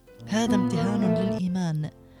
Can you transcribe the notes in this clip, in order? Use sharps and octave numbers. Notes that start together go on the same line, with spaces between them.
A#2
B3
A#3
A3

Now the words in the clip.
هذا امتهان للإيمان